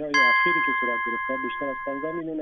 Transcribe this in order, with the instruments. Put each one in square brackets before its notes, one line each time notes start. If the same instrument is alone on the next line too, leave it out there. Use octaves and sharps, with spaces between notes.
[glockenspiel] C6 G#6 C7 G7